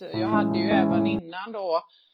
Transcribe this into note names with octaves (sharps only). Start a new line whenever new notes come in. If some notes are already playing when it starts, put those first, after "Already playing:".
A2
E3 G#3 C#4 E4
A2
E3 G#3 C#4 E4
A2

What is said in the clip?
Jag hade ju även innan då